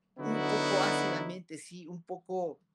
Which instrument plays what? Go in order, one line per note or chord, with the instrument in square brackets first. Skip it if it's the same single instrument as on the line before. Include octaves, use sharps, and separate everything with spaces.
[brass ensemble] D3 F#3 B3 D#4 E4 F#4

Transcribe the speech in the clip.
un poco ácidamente, sí, un poco